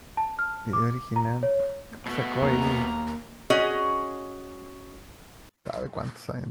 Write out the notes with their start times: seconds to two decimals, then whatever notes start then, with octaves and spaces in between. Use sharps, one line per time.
0.17 A5
0.39 F6
0.73 D6
1.16 A#5
1.43 C#5
2.06 B2 A3 B3
2.42 D#2 A#3 A#5
3.50 C#4 F#4 G#4 D#5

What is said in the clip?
Video original. Creo que sacó ahí. ¿Sabe cuántos años?